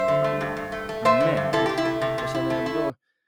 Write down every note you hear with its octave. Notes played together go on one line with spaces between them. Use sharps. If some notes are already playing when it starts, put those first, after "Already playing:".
Already playing: C5 E5
D3
A3
G2
G2
A3
A3
A3 C5 E5
D3
G2
C3 E4 A4
C3 G4
E4
A3
C3
C3
E4
A3
E4